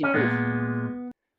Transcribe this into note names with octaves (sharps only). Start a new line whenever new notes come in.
C#4
A#2 G#3 B3